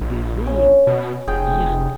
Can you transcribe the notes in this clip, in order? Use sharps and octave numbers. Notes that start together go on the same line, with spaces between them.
A#1
C#4
B2
F1 G#4 G5